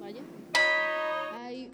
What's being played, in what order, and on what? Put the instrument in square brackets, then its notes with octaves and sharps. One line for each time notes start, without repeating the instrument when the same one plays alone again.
[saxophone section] D#4 C#5 D#5 [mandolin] B5